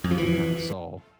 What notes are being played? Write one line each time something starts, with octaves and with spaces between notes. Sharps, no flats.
F2
F3
E3